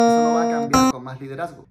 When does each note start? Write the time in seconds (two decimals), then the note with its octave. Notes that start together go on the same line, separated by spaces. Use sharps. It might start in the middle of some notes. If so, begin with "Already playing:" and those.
Already playing: A#3
0.74 C4